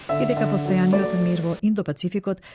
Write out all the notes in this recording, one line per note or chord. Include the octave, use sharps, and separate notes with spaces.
D3 E5
D3
F#3
A3 D5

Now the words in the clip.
и дека постојаниот мир во Индопацификот